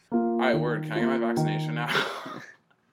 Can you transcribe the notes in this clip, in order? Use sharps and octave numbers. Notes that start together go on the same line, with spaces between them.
A#3 F4
D#3
A#3 F4
D#3